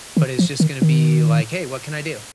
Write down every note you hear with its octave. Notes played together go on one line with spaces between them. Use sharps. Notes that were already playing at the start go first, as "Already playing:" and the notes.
D#3
F3
D#3
D#3